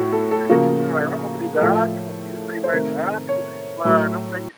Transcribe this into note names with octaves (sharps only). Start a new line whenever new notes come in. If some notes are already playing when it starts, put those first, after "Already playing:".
Already playing: A2 F#4
A4
A4
C#3 F3 A#3 F#4
A#4
A2 F3 A3 A4
C5
C3 D#3 A3 A#4
C#5
A2 F#3 A3